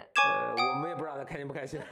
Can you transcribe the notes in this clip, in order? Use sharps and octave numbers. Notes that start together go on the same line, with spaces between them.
C#5 G#5 C#6 D6 G#6 E7
F#5 G5 D#6